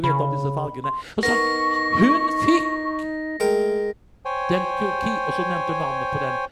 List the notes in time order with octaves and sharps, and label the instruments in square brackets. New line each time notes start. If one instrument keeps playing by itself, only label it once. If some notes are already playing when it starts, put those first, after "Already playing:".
[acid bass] C#3 [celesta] B5
[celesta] C6
[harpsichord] B3 A#4 [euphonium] D#4 [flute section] C#6 [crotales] A#6
[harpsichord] G#3 A#4 G5 [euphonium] A3
[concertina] C5 C#5 G5 G#5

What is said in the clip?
vet om disse fargene. Og så, Hun fikk den turki, Og så nevnte hun navnet på den